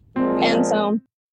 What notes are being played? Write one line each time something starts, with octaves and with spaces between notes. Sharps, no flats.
A#2 F3 G#3 C4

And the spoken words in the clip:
yeah. And so,